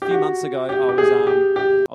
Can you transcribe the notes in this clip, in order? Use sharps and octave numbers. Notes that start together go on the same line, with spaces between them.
G4
F#4
G4
G4
G#4
G4
G4